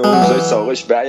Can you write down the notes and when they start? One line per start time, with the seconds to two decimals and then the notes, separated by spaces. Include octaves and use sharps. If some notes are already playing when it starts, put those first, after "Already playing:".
0.04 G#3
0.13 F#3
0.22 E3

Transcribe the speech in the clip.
اون روزای ساقش بعد